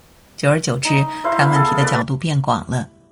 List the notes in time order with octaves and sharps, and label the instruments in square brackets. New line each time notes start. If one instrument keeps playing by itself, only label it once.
[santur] D#4
E4 C5 F5
B3 F5
G#4 A4
B4 D5 F5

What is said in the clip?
久而久之，看问题的角度变广了，